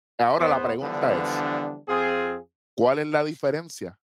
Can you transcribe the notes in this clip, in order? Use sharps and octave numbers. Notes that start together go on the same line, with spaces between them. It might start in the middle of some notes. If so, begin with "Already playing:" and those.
E2 B3 C5
D3 E3 F3 G3 B3 D4
F2 C4 F4 G#4